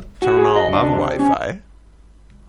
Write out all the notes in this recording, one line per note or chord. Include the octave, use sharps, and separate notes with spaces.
F#4
G#4
D#5
D4
C3
C#4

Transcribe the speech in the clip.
Turn on Vamos. the Wi-Fi.